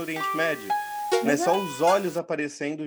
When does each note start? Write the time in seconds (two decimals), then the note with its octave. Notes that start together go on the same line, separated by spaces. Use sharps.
0.16 G4 D6
0.70 G#5
1.12 F#4 A#4 F5
1.54 B4
1.87 F5 G#5 F#6